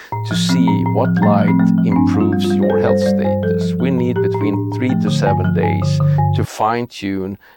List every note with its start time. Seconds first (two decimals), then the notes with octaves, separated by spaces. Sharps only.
0.12 A2
0.31 F3
0.49 F3 C4
0.68 A2
0.86 A2
1.05 F3
1.17 G3
1.22 A2 A3
1.41 F3
1.48 C4
1.59 F3 A3
1.78 F3
1.92 C4
1.96 G2 D4
2.14 G3
2.20 F4
2.32 G3
2.45 F4
2.51 G3
2.63 C5
2.70 G2 A4
2.87 G3 C5
3.02 C5
3.06 G3 D5
3.24 G2 C5
3.43 F3 A4
3.61 F3
3.80 F3
3.98 A2
4.16 A2 G4
4.34 A2
4.41 D4
4.53 A2
4.71 A2
4.89 F3 A3
5.07 D3
5.27 G2
5.44 F3
5.63 G2
5.81 D3
6.00 D3
6.18 G2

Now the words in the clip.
to see what light improves your health status. We need between three to seven days to fine tune